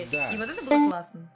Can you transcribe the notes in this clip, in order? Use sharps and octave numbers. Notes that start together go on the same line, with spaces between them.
E7
D4